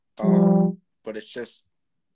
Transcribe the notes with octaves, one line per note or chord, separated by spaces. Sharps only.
F3 G3